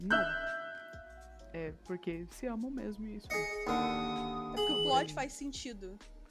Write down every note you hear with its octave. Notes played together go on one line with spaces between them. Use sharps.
E5 E6 F#6 G6
G#4 D#5 C#7
D#2 D3 D#6
G#4 F#7